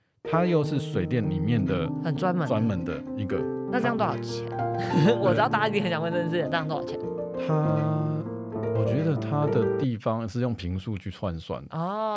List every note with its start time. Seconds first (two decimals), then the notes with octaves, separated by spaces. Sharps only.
0.25 A#4
0.32 D#4 A4
0.63 D#3
0.93 D#3
1.24 D#3
1.55 C3
1.85 D4
2.15 A#3
2.46 D4
2.76 C4
3.07 C4
3.31 G4
3.37 C3 A4
3.68 G3
3.98 A#2
4.28 A#3
4.52 G5
4.59 A#2 F5
4.74 G5
4.90 A#2 A5
5.05 D5
5.20 D3
5.50 A3
5.81 A3
6.11 D4
6.42 C4 D#5
6.72 F4 C5
6.88 A4
7.03 F3 A#4
7.18 D5
7.34 C4 C5
7.49 A#4
7.64 A2 C5
7.95 F3
8.25 A#3
8.52 A2 A4
8.63 A#4
8.75 C5
8.86 G3 D5
9.17 A2
9.42 A4
9.47 G3 A#4
9.62 G4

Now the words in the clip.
他又是水电里面的很专门专门的一个。那这样多少钱？我知道大家一定很想问这件事，这样多少钱？他，我觉得它的地方是用平数去换算哦。